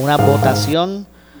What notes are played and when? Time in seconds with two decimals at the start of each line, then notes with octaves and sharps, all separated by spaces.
0.19 G#2 F5
0.43 G#2 F5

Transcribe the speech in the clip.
una votación